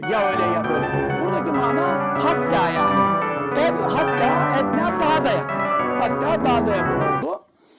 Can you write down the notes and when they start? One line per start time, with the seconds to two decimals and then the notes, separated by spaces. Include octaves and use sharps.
0.03 F#3 F#5
0.13 G5
0.19 D4
0.24 F#5
0.33 A2 D5
0.49 A3
0.64 B2 G5
0.74 G5
0.79 C#2 A5
0.93 C#2 G5
1.10 F#3 F#5
1.25 G3
1.40 C#3
1.54 C#3 E5
1.69 C#4
1.85 G3 F#5
2.00 D4
2.15 C#3 E5
2.31 B3
2.46 E3
2.61 B3
2.76 G2 D5
2.91 G3 D5
3.06 E3 D5
3.22 D4 A4
3.36 C#3
3.52 B3
3.68 E3
3.82 C#3
3.98 C#3 G5
4.08 A5
4.12 B3
4.17 G5
4.28 D3 E5
4.43 D4
4.58 G2
4.73 A3
4.89 F#3
5.03 C#3
5.19 C#3
5.34 C#4
5.49 G3 E5
5.60 E5
5.65 D4 D5
5.79 B2 C#5
5.95 B3
6.10 C#3
6.25 A3
6.40 E2
6.55 E3
6.71 B2 E4
6.85 C#2 F#4
7.01 G4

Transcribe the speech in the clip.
Ya öyle ya böyle. Buradaki mana hatta yani. Ev hatta etna daha da yakın. Hatta daha da yakın oldu.